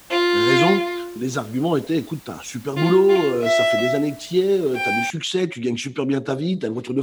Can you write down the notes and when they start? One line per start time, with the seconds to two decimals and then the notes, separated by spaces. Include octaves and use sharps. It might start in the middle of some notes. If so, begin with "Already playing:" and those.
0.11 F4
2.77 F4
3.09 F4
3.42 E5
4.75 G5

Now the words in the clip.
raison. Les arguments étaient, écoute, t'as un super boulot, euh, ça fait des années que tu es, euh, t'as du succès, tu gagnes super bien ta vie, t'as une voiture de